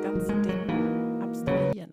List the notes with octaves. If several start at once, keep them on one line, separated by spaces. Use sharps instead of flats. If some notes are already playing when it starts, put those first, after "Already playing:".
Already playing: G#3 D#4 F#4 A#4
F#3
G#3
F#3
E3 A#3 D#4 F#4 A#4
C#3 F#3 C#4 F#4 B4